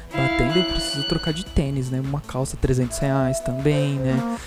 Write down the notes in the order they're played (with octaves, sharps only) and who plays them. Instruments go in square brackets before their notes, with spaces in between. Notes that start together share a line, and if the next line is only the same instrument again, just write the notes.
[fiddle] E4 F5
F#6
[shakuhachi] E5
C5
A#3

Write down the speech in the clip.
batendo, eu preciso trocar de tênis, né? Uma calça 300 reais também, né?